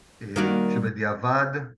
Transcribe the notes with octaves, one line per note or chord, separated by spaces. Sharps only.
D#3 G3 A#3 F#4